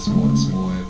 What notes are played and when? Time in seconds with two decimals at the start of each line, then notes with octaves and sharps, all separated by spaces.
0.07 G#3
0.09 A3
0.12 C#3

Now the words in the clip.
små, små eh,